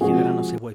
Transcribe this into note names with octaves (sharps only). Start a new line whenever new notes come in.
C3 F3 G#3 F#4 G#4